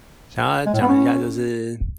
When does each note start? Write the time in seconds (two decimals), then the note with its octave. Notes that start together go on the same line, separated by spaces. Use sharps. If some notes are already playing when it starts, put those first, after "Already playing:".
0.66 G#3
0.74 A2
0.81 B3
0.88 C#4